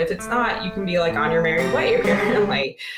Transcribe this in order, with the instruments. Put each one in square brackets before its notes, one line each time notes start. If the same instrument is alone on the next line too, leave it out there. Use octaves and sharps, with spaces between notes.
[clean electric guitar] A3
A2
[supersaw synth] C3 G4 A#6
[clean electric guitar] C#2 [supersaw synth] G3 G#3 G#4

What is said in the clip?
If it's not, you can be like on your merry way. Apparently,